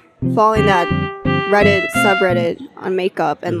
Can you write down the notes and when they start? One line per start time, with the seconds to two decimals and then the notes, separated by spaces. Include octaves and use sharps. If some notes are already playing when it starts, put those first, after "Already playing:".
0.22 C3 F3 C4
0.56 F2 D3 G3 C4 G4
0.90 F2 D3 G3 C4
1.25 G2 D3 F3 C4 G4
1.61 G2 D3 F3 C4 E5
1.95 B2 A3 C4 F5
2.30 B2 A3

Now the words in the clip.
following that Reddit subreddit on makeup, and Mhm.